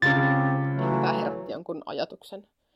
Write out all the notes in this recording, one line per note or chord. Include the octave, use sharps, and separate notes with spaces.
C#2 C4 C#4 G4 A6
E3 F#3 A3